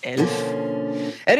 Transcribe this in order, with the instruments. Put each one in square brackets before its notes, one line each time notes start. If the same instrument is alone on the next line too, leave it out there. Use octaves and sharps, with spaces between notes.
[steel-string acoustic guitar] B2 D3 F3 A#3 C#4